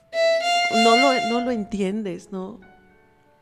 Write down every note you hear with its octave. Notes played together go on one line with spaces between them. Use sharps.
E5
F5
F5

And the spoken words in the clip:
no lo, no lo entiendes, ¿no?